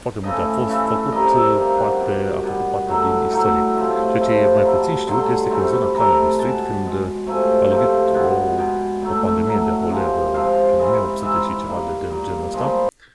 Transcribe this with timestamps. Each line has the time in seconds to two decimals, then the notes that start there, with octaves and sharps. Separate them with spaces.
0.23 C#3 E3 A3 D#5
0.67 C#3 E3 A3
1.12 C3 D#3 G3 D#5
1.34 E5
1.56 C3 D#3 G3 F5
1.77 F#5
2.00 B2 G3 G5
2.21 G5
2.43 B2 G3 F#5
2.87 A2 F#3 A3
3.31 A2 F#3 A3
3.76 C3 F3 A3
4.19 C3 F3 A3 B5
4.63 G2 D3 F#3 A3 B5
5.07 G2 D3 F#3 A3 C6
5.50 C3 E3 A3 C6
5.73 B5
5.94 C3 E3 A3 A#5
6.39 B2 G#3 A5
6.83 B2 G#3
7.26 C3 F3 A3 G#5
7.70 C3 F3 A3 G5
8.14 B2 G#3 F#5
8.58 B2 G#3 G5
9.02 A2 F#3 A3
9.46 A2 F#3 A3 F#5
9.90 C3 F3 G#3
10.34 C3 F3 G#3 F5
10.79 G#2 E3 G#3
11.21 G#2 E3 G#3 E5
11.66 A#2 G3 F5
12.09 A#2 G3
12.54 A#2 F3 G#3 C6
12.67 B5